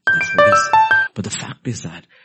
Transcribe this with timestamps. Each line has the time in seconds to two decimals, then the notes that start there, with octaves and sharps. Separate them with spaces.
0.07 G6
0.21 D7
0.38 D5
0.52 E6
0.73 A5
0.91 G6